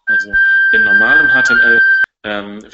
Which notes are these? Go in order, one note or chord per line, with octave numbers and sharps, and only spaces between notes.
G6
G6
F6
G6